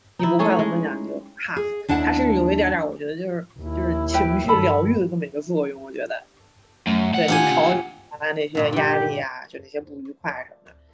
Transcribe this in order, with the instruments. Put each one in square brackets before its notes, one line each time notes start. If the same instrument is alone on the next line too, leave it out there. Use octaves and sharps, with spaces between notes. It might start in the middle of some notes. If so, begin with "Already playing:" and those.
[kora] D#4 E4
A3 C#4 G#4
G#3
[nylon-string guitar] G#4
D#2 D4 E4 F#5 A5
[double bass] D#2 E4
[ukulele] G4 B4 G5
[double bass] G2 D#3 [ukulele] A4 A5 B5
[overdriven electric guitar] F#2 [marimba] A3
[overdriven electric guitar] D#2 F#5
[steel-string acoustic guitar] A#2 G4 G#5 [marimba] D4
[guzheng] G2 A#2 D3
[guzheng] D3 G3 [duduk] G4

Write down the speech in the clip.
你不快乐分享你就 half。它甚至有一点点，我觉得就是就是情绪疗愈的这么一个作用。我觉得，对你嗯。逃离原来那些压力啊，就那些不愉快什么的，